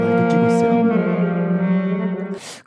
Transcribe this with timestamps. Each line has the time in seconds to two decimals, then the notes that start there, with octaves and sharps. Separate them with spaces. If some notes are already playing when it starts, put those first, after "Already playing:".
Already playing: F3 A#3
0.83 A#3
0.90 F3 A3
0.98 G#3
1.06 A3
1.15 G#3
1.23 G3
1.56 F#3
1.89 G#3
1.98 A3
2.06 G3
2.15 F#3
2.22 G3